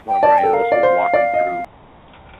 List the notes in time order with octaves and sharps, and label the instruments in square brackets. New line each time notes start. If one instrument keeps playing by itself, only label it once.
[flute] G5
[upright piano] D5 [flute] A5
[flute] G5
[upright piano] A4
[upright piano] A#4 [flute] F5
[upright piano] D5
C5
D5
D#5